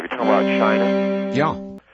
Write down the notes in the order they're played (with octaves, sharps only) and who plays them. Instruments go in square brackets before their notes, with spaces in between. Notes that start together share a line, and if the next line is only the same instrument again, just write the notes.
[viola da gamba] G3 C4